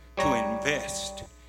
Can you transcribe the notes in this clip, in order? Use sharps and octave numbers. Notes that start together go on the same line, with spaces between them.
G3 C#5 A#5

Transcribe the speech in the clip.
to invest